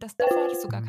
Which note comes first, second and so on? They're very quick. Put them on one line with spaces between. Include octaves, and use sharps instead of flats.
B4 G5 C5 F4